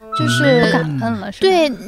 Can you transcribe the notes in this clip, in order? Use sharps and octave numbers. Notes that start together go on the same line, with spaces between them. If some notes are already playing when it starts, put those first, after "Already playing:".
Already playing: A3
E6
F#6
B3 B6
A6